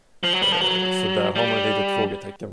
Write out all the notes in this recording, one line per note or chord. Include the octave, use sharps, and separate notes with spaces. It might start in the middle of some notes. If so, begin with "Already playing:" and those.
F3
F#3
G3
F3
F#3
G3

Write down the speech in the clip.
Eh, så där har man ett litet frågetecken.